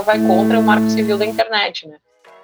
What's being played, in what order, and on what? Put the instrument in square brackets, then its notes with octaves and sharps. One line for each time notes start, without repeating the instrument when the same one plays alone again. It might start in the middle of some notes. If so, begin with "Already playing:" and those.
[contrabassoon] A2 [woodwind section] A3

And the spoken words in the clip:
vai contra o Marco Civil da internet, né?